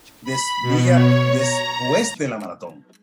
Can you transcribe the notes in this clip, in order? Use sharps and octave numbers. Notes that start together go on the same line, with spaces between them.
B5
B2
C#5
A#5